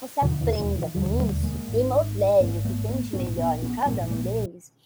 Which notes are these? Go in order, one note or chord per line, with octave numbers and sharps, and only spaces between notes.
E1 D#2 D3 D#3 F3
D3 E3
D#3 F3
D#3 F3
E1 D#2 D3 F3 G3
G3 A3
G#3 A#3
G#1 G#2
G#1 G#2 A#3 C4
A3 B3
A3 B3
A#1 G#2 B3 C#4
B3 C#4
B3 C#4
A#1 G#2 A#3 C4
A3 B3